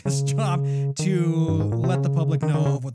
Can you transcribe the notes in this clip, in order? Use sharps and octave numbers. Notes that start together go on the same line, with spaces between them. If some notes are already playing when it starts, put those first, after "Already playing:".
C#3
D#3
G2
G#2
A#2
C3
C#3
D#3
D#3
C#3